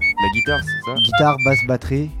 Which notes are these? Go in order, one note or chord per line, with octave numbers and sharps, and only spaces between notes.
C#7
A#5
D7
G6
A6
C6
G7
F5
D6
D7
C#7